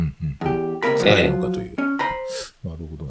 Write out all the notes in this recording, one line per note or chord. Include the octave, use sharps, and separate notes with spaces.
E2 G4
C#2 C3 A3 A#3 A#4 B5
F3 F#3 F4
C#4
C5 A#5 B5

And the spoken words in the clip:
うんうんうん使えるのかという。なるほどな。